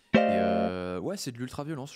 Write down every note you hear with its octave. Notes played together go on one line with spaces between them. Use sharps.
A3 G4 C5 D5 D#5 F5